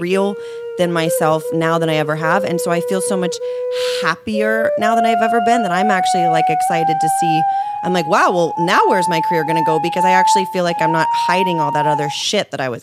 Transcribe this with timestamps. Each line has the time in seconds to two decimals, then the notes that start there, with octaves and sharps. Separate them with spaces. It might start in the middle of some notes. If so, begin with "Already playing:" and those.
0.11 A#4
1.06 C5
1.17 B4
1.31 A#4
1.43 B4
1.99 A#4
2.23 C5
2.46 B4
3.31 A#4
3.39 B4
4.33 C#5
4.56 D5
4.80 F5
5.73 F#5
6.67 G5
7.62 G#5
8.55 A5
8.64 G#5
8.73 A5
9.38 G#5
9.48 A5
9.71 G#5
9.95 A5
10.69 G#5
10.79 A5
10.88 A#5
11.83 A5
11.96 G#5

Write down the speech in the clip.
real than myself now than I ever have. And so I feel so much happier now than I've ever been that I'm actually like excited to see. I'm like, wow, well, now where's my career going to go? Because I actually feel like I'm not hiding all that other shit that I was